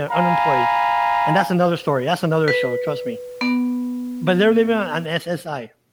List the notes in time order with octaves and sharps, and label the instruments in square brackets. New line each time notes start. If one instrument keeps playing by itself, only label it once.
[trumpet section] F5 G#5 A#5 B5
[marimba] B4
B3